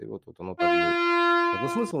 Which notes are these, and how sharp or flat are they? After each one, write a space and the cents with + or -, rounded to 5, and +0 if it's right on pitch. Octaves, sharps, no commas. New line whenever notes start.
F4 -25